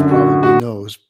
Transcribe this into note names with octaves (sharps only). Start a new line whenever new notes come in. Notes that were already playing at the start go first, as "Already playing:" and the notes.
Already playing: F#2 D3
F#4
F#4